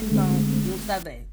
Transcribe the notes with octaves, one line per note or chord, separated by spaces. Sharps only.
D3 G#3 A3 C4